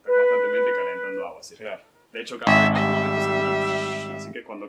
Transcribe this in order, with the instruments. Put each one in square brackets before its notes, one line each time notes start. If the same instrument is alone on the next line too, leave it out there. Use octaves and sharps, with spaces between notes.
[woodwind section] B4
[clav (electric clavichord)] G#1 [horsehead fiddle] E5
[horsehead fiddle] G3 E5